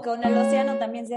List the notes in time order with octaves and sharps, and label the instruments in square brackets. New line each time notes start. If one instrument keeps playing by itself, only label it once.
[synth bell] A3 [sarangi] C#5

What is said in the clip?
que con el océano también se